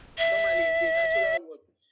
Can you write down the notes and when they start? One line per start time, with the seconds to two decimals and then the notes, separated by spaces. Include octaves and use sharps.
0.18 E5